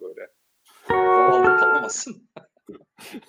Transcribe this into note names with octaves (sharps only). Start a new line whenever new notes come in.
F#4 A#4 C#5
A4 F6